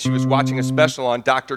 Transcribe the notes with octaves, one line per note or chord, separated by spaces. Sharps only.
C3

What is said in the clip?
She was watching a special on Dr.